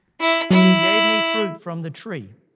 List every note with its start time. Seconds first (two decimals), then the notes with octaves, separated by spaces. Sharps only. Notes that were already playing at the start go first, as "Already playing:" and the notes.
0.20 E4
0.51 F#3 E4